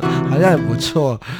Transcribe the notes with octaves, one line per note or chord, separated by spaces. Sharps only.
C#2 C3 E3 F#4
E4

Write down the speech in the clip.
好像也不错，